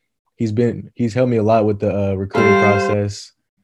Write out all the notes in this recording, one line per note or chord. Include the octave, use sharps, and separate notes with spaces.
G3 A4 C5 F5